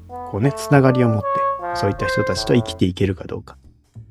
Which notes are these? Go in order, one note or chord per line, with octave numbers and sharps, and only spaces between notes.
B3
A3
D4
C#5
F3
C5
A2